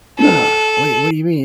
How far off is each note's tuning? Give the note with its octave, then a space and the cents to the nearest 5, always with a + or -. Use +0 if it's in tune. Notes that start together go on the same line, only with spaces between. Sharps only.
A4 -20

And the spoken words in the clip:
What, do you- what do you mean?